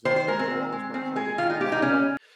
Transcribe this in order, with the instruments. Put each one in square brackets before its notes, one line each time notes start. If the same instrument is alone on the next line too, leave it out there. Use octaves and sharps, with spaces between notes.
[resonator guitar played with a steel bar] D#3 C5
C5
G#3 A#4
C4
D#3
G#3
D#3 C4
G#3 G#4
D#3 F4
D#4
G#3 G4
D#4
C#3 C#4